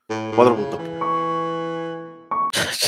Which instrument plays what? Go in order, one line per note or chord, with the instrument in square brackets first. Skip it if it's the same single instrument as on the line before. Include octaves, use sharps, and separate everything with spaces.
[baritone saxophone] A2
A2
C#3
E3
[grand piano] C#6
C#6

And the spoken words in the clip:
4 puntos.